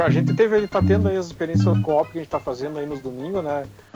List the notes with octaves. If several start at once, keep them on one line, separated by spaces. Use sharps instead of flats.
C3 E3 B3 D4
F#2 F#3 B3 D4
A2 G3 D4